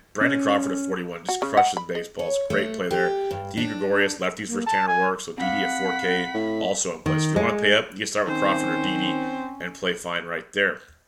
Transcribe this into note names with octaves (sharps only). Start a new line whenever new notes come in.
C#4
F#4
C#3
F#5
B5
D#5
C#5
A3
G4
G2
D4
A#3
A5
G#5
C4 F5 F#5 B5 B6
A2
D#3
G#3
D#3 C4 C#4 C5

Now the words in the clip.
Brandon Crawford at 41 just crushes baseballs. Great play there. Didi Gregorius, lefties versus Tanner Roark, so Didi at 4K also in place. If you don't want to pay up, you can start with Crawford or Didi and play fine right there.